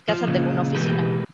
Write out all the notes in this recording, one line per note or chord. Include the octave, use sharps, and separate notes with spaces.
F3
A#2 C#3 G#3
B2 E3 G#3 G4 A#4 B4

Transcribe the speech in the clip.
casa tengo una oficina,